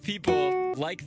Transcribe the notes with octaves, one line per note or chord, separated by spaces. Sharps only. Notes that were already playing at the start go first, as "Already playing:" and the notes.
F#4